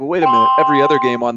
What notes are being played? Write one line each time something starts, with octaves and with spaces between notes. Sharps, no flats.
G5 C6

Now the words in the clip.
well, wait a minute. Every other game on